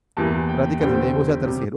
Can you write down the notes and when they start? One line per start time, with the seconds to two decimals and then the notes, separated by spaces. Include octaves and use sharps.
0.17 E2 E3 G3 A#3 A5
0.49 G5
0.80 E2 D3 G3 C4 G5
1.46 C3 G3